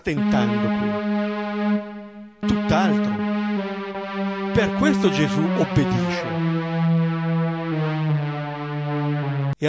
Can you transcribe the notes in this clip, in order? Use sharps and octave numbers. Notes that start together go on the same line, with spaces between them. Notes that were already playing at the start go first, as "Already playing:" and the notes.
G#3
G#3
G#3
G3
G3
F#3
G3
F#3
F3
E3
D#3
D3
C#3